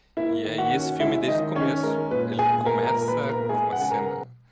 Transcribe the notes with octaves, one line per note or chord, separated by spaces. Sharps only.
A#3 E4 E5
D#3
F#4 F#5
C#4
G#3 E4 E5
D#3 D#4 D#5
C#4 C#5
G#3 A#4
A#2 B4
B3 G#4 G#5
G#3 A#4 A#5
A#4 A#5
A#2
B4 B5
B3
A#4 A#5
G#3 G#4 G#5
F#5
C#3 G#5
A#4 A#5
B3